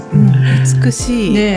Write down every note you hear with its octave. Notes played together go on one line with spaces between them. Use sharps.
D3
C3